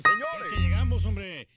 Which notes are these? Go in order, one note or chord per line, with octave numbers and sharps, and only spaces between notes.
D#6 A#6
G1 F2